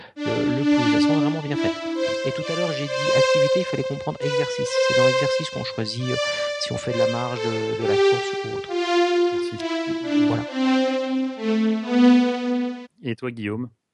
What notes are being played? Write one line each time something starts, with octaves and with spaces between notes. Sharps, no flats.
D4
D4
E4
C5
D5
C5
B4
C5
D5
C5
A4
G4
F4
E4
D4
C4
A3
B3